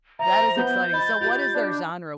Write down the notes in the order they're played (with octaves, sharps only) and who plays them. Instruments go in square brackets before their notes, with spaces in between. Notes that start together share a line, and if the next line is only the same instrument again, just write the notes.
[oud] F3 [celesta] E5 [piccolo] A#5
[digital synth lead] B3 [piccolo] G6
[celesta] D#5 B5 [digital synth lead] A6
[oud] F4 G4
[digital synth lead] D4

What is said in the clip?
That is exciting. So, what is their genre?